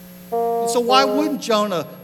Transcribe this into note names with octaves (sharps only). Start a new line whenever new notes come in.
A#3
G#3